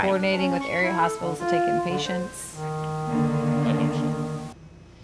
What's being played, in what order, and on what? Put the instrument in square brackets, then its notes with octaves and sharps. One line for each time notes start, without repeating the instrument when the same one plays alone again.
[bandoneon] D4
C#4
C#6
E4
A4
D3
F4
D3
C5
[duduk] D#3
[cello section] D3 A#3